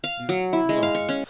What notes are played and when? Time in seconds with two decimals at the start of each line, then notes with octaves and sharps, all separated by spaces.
0.04 F5
0.29 F#3
0.53 E4
0.69 G#3
0.83 F5
0.95 C#6
1.09 C#4